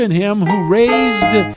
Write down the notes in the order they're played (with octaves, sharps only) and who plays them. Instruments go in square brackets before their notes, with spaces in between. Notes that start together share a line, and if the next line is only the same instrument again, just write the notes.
[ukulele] G4 A#5
[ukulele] D4 [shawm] G#4 [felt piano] A4 F5
[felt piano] G#2 [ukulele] F5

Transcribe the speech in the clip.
in him who raised